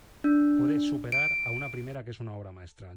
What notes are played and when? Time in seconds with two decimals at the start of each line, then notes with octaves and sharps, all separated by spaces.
0.24 D4
1.12 D7